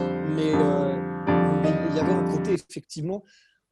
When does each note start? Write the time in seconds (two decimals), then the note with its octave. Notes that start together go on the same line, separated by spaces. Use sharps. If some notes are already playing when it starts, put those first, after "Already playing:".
Already playing: F2 D3 G3 C5
0.52 F2 D3 G3
1.27 F2 D3 G3 D5
1.64 D#5
2.01 F2 D3 G3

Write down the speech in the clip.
Mais, mais il y avait un côté effectivement